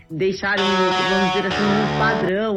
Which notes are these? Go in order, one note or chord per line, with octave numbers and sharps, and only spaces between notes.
F#3
F#3
D2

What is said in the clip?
deixar um, vamos dizer assim, no padrão